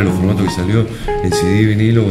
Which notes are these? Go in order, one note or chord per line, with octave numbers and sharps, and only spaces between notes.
F#2
A#5
G#4
G#4